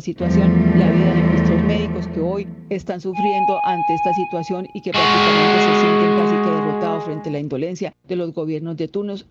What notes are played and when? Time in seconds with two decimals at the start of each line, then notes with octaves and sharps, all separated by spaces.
0.19 E2 F3 G3 A3
3.14 G#5
4.95 G#3 F#4